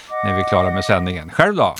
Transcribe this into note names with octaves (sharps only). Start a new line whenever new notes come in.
D#5 F#5 D6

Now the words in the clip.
när vi är klara med sändningen. Själv då?